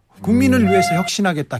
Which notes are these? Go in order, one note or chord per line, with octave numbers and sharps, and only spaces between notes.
G2
F5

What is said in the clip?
국민을 위해서 혁신하겠다.